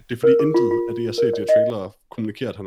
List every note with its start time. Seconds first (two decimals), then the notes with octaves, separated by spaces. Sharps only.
0.23 A#4
0.39 G#4
0.54 F4
0.71 F4
1.18 A#4
1.33 C#5
1.49 D#5